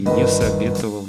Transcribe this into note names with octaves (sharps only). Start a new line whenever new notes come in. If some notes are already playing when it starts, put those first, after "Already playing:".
G1 G2 D#3 B4 D#5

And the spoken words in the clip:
не советовал